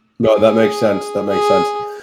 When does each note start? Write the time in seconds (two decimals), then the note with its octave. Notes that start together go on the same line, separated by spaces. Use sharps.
0.24 G#4
1.29 G#4